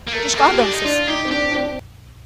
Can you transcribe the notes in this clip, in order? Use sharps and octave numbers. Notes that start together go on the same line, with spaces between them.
A#3
A3 A#4
A#3 A4
G4
C4
D4
D#4
D4 F4
D#4 G4
C4
D4 G4
D4
C4